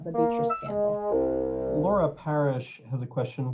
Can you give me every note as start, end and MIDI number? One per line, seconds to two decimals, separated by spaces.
0.15 0.46 58
0.50 0.67 88
0.68 1.08 56
1.11 1.97 36